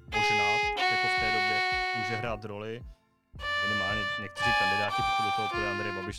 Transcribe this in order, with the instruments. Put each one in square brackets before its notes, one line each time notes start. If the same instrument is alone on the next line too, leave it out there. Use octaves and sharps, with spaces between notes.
[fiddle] G#4
F#4
[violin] D5
D5 G#5
G5 D6
F4